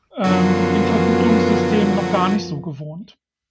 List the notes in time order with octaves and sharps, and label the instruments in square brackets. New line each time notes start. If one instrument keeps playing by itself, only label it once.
[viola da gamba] F#2 F4 [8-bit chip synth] D3 F#3 F#4 [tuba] F3 [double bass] B3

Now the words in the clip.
ähm, im Vergütungssystem noch gar nicht so gewohnt.